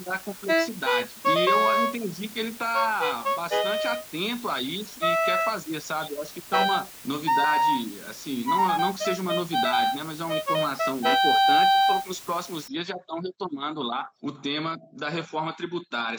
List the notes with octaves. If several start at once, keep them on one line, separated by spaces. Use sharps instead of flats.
E4
B4
C#5
D#5
C#5
C#5
B4
C#5
G#4 B4 D#5
E5
B4 E5 G5
A#5
B5
A#5
G#5
G5
D#5
E5
D#5
G5
E5
G5
D#5
C#5
D#5
E5
B4 E5 G5